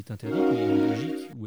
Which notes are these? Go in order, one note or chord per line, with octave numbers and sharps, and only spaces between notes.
C#4 D#4 F#4 A#4 F5